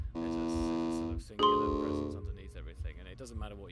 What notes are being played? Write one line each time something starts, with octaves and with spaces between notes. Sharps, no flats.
E2
D2 G#4 C6